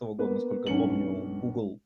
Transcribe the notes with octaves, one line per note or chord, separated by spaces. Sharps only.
A#3 B3 B4
B1 G2 C#4 C#7 F#7